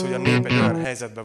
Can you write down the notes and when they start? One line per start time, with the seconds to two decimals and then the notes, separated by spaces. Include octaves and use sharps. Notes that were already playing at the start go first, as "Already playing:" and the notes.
Already playing: F#3
0.26 B2
0.51 B2
0.60 A2 E3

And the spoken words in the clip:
hogy a nép egy olyan helyzetben